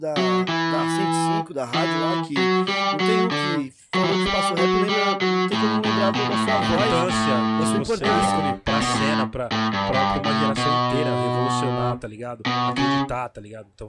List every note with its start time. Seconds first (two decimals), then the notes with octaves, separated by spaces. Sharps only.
0.17 F#3
0.48 E3
1.74 E3
2.37 F#3
2.68 G3
3.00 F#3
3.31 D3
3.94 F#3
4.04 E3
4.12 F#3
4.26 G3
4.58 F#3
4.89 G3
5.21 F#3
5.53 A2
5.85 A2
6.15 B2
6.31 A2
6.48 G2
6.63 A2
6.79 B2
7.10 A2
8.05 G2
8.68 A2
8.81 B2
8.95 A2
9.52 A2
9.73 G2
9.94 G2
10.25 A2
10.57 B2
12.46 B2
12.78 C#3